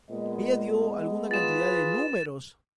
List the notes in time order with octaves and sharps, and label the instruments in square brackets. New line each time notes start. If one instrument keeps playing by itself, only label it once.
[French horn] A#2 [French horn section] G#3 B3 D#5
[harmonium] F4 G#4 [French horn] B4 [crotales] A6 E7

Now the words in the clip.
Ella dio alguna cantidad de números